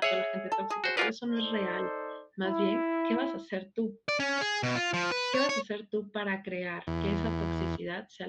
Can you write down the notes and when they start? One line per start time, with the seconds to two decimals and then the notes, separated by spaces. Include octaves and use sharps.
0.02 G#4 C#5 E5 F#5
0.52 A4
0.70 G#4
0.84 F#4 C5
0.97 C#4 F4 F#4 A#4 B4 D5
1.29 D#4 A4 C5 D5
2.44 E4
4.09 D5
4.20 C#4
4.41 G#4
4.63 B2
4.76 F4
4.94 F3
5.11 B4
5.35 C#5
5.49 C#5
6.87 E2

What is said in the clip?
a toda la gente tóxica, pero eso no es real. Más bien, ¿qué vas a hacer tú? ¿Qué vas a hacer tú para crear que esa toxicidad sea